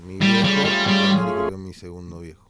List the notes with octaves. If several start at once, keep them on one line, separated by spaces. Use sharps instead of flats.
G3 A3 C#4 F4 G#4
G3
G3
G3